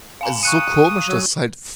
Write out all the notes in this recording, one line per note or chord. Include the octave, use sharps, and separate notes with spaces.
F5 G#5 A#5
C#6 D#6 F#6 C#7
F#3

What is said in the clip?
es ist so komisch, dass es halt,